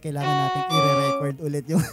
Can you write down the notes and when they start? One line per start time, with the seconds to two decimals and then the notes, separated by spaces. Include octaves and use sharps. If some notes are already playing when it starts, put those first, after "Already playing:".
0.21 F#4
0.71 C#4 D6